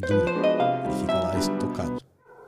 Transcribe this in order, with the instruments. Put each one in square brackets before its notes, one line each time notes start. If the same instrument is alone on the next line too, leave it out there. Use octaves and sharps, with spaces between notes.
[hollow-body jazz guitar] C5
[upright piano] F3 [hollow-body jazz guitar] B4
[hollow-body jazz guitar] C5
[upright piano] G#3 B3 D4 F#4
[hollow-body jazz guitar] D#5
[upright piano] C3 [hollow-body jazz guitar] F5
[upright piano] D#3 G3 C4
[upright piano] F#2 [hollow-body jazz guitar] E5
[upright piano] D3 G3 B3 D4
B2
B3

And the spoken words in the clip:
dura. Ele fica lá estocado.